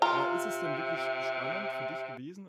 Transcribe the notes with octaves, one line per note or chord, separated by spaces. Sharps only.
C3 F4 A#5